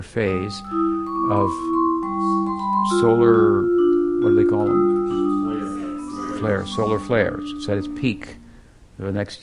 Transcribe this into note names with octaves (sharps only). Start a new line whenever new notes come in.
G3 D#6
E6
E4 D#6
C#6
B3 D6
B5
C6
C#6
E4
C#6
C6
G3 C#6
G3 C6
B5
C6
F4 E6
F4
D4
F4
E6
G3 D#6
E6
D4
D#6
E6
D4 D#6
E6
B3
D6
D#6
G3 D6
C#6
D4
D#6
D4
A#3